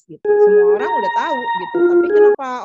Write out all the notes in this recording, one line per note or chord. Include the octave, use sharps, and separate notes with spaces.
G#4
A#5
F4
G#4